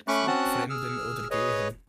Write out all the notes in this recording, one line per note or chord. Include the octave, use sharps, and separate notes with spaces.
A3 C#4 B5 C#6 D6 F#6
C4 C#4 F#4 F#5 A5 F#6
G#4 E6 F6
G#4 B4 C#5 D#5